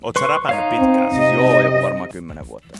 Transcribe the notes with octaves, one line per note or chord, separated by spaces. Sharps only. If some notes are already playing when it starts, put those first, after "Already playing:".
B4 C6 C#6
D#4 C#5 F5
C4
C3 D#5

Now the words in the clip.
Oot sä räpännyt pitkään? Siis joo, joku varmaan kymmenen vuotta.